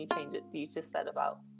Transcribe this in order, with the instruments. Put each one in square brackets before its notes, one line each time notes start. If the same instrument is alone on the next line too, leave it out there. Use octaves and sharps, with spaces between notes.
[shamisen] F4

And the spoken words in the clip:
you change it, you just said about